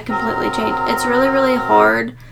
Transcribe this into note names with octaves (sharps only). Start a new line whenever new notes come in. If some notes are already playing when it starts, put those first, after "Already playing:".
F#3 C4 A#4 A#5